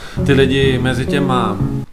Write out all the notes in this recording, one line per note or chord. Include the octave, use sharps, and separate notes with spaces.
C2 F2 F#3
E1 E2 A2
F#3
C2 A2 C#3